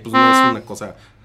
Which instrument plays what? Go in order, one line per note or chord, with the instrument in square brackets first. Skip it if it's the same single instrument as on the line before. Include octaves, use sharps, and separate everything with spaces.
[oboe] C4